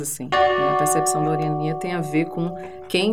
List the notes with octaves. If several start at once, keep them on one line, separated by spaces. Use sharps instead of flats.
F#4 D5